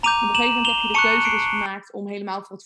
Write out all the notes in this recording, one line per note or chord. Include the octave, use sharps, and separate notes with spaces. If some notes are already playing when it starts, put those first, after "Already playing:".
A#5 D6 G6 D#7 F7
E7 F#7
F7 G7
A5 C#6 F#6 C#7 D#7
C7 D7